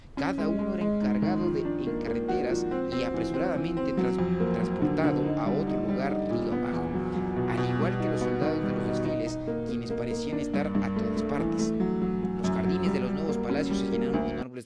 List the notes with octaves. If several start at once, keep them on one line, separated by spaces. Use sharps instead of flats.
C#4
G#3
G#3
G#3
G#2
D#3
F3
D4
A#3
A#3
F#4
F3
C4
C4
E3
C4
E3
C4
F#3
F2
A#3
F#3
D3
D3
D#4
G3
D#4
G3
D#4
A#2
B3
E2
F#3
F#3
B2
B2
G3
D#4
B3
D#3
G3
D#4
D#4
D#4
A#3
A#3
A#3
A#3
D4
G2
G2
A3
A3
E3
A3
F#3
F#3
F#3
F#2
F#3
G3
G3
A#3
C#4
G3
A#3
D2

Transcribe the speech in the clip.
cada uno era encargado de en carreteras y apresuradamente transportado a otro lugar río abajo, al igual que los soldados de los desfiles, quienes parecían estar a todas partes. Los jardines de los nuevos palacios se llenaron con árboles